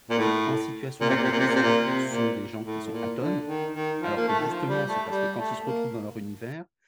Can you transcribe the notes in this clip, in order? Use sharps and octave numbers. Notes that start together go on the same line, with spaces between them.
A#2
A2
A#2
C3
A#2
C3
A#2
C3
A#2
C3
A#2
C3
A#2
A2
A#2
D3
D#3
D#3
F3
A#3
A3
D#3
F3
G3
A3
G3
A3
A#3